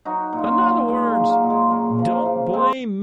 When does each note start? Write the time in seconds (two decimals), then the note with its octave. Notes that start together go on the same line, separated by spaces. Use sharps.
0.05 F#3 D#4 F#4
0.33 A#2
0.38 D#4
0.46 C#4 F4
0.61 F#3
0.88 A#2 G#3
1.09 A#3
1.16 F#3
1.29 A#3
1.43 A#2
1.50 G#3
1.70 F#2 A#3
1.99 F3
2.12 A#3
2.25 C#3
2.53 G#3 C4